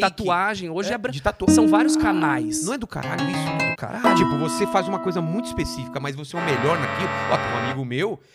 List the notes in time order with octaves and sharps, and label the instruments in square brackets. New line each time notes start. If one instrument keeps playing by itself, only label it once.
[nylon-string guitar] D#4
[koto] C3
C#4
D#3
E3
C5
[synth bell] B3 E4 A#6 [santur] E5 B5
[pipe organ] G2 C#3 A3 G4 A#6